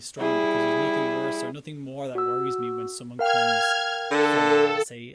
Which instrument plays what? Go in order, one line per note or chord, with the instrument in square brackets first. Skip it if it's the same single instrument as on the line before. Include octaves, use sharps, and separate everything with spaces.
[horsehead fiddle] G3 G#4 [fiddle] E4
[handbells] F#4 E6
[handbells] A#4 F5 G5 [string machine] F6 G#6
[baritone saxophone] D3 [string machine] A4